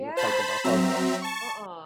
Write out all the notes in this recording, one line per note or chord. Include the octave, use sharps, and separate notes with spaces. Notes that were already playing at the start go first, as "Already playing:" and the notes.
C5 A5 B5
F#3 C4 E5 A#5
A5 C#6